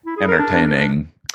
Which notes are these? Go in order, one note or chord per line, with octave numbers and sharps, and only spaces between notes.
E4
G#4
A#4
D4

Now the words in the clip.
entertaining